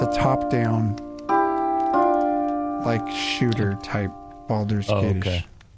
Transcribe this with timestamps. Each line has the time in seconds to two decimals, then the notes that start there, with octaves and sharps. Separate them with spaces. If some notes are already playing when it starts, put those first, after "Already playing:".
Already playing: A#3 D4 F4
1.29 E4 G4
1.93 D4 F4